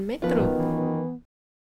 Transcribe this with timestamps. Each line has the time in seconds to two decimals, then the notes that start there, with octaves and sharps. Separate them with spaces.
0.22 F#2 D#3 F3 B3 F4 B4
0.58 E3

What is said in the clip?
metro?